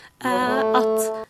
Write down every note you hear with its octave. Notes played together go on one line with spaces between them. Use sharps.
B2
F#3
G#2
A3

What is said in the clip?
Eh, at